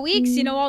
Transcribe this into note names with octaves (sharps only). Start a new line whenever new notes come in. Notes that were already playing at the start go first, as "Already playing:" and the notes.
B3